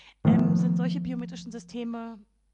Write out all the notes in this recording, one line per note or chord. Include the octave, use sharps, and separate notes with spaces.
D#3 F3 A3 B3